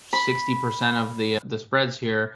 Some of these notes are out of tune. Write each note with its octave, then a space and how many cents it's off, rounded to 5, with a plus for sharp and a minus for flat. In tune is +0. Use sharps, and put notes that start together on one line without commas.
B5 -5